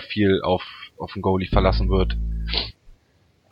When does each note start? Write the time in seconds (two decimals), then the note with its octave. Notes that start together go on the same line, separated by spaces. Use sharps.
1.53 A1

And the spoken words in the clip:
viel auf, auf den Goalie verlassen wird.